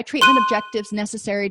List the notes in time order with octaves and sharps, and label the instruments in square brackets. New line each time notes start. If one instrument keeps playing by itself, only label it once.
[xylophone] C6 F#6 D#7